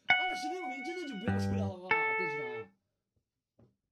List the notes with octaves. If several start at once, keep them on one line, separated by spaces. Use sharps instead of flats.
F#5
G2
A4